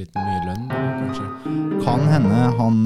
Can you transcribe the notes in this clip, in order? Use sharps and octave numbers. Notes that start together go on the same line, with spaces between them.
G#5
C3
D#6
D#3
G3
A1
A#4